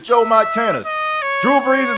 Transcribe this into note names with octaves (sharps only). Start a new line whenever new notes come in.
E5
D#5
C#5
C#5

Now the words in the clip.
Joe Montanas. Drew Brees is